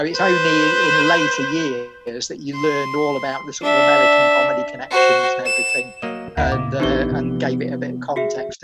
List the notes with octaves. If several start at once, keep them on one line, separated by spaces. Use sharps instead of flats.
B4 C5
C6
D4 E5
F#4 C5
E7
F#3 A#3 D#5
F1 D2 A#3 E4 D#5 F#5
A#2 C#3 B3 D6
A#1 D3 E3 B3 D4 D#4 G4 G7
C3 F3
F#4 G#4 E5